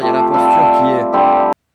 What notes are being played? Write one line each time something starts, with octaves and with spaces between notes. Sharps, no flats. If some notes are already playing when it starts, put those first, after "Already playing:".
Already playing: F3 A3 C4 G4
G3 C4 F4 A4
D3 G3 C4 G4